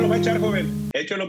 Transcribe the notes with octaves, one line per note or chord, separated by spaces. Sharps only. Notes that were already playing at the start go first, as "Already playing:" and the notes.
Already playing: G#2 D#3 G3 F4
D#2 D3 G#3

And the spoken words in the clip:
lo va a echar, joven? Échalo